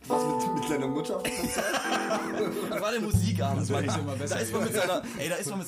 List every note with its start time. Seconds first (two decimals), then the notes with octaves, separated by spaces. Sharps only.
0.10 B3 A4
1.84 B2 G#3 E4 A#4 G5
3.13 G#2 F3 F#3 G#3